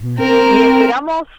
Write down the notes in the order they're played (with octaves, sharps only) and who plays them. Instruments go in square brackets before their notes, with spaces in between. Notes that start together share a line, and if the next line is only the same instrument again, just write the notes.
[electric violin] C4 A#4